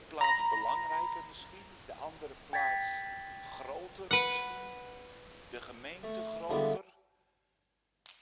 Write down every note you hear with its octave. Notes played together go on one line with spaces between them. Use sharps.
A#5 B5 A#6
G5 G#6 A6 B6
B4 F#5
A3
D3 G3 G#3 A#3 B3 E4